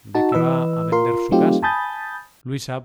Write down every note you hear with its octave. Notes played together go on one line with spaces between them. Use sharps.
D#4 F#4 A5
E3 B4 D#5 E6
F4 A#4 C6
F#3 A3 C4 D#4 F4 G4
G#5 A5 B5 D#6 G6 A6